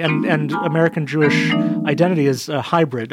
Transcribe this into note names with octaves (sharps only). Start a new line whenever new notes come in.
G#3 A#3 C4 D4 D#4 F4
G#5 A#5 B5 D6 F6
D#3 E3 A3 B3 D4 A#4
F#3 A3 D4 D#4 D5 E5